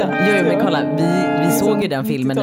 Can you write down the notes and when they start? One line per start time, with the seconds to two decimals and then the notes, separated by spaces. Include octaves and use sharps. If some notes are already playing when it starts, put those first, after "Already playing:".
Already playing: F2 D3 G#3 D4
0.08 D#5 G5
0.99 F5 G#5